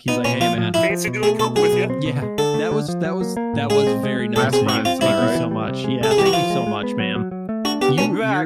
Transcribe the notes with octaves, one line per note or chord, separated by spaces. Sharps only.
B3 D#4
A#2 C#4
F3 F4
F3
F3 E4
F3
B2
A3 G#4
B2 A4
F#3 G#4
B2
C4
B2
G#3
D3 A4
A3
D3
F3
F#3
A#3
A#3
A2
G#3 G#4
C4
G#3
G#3
B2 A4
C4 G#4
C4 F#4
C4 F4
G3 E4
B3
E3
G3
C3
G#3
C3 A4
G#4
E3 G4
F#4
F3 F4
G#3
G#3
B3
F#3
F#3
F#3
A3
D4 F#4
B3 G4
C#4 D4